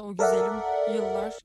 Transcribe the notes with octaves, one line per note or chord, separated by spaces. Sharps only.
A4 A#4 D5 E5 F#5